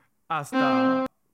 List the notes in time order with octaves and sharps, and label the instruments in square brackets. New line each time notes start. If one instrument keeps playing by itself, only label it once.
[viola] C4